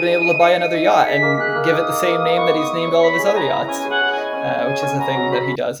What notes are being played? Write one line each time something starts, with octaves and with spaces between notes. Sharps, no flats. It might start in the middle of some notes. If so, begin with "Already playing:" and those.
Already playing: G#4 D#7
D#4
E5
D#4 C#7
D#4 D#7
E5
D#4 C#7
G#4 B6
A#3
G#4 F#6
A#3
D#4 D#6
A#3
A#3
A#3
B3 C#6
B3 D#6
E4
C#6
C#5
E4 B5
G#4
G#5
B3 A#5
E4
C#4 G#5
G#4
F#5
G#4
D#5 G#5
C#4 G#5
C#4
G#4
C#4
B3 A#5
F#3
F#3 B5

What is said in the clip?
been able to buy another yacht and give it the same name that he's named all of his other yachts, uh, which is a thing that he does